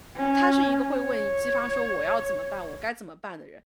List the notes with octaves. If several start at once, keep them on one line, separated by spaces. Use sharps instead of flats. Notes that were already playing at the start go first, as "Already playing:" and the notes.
C#4
C#5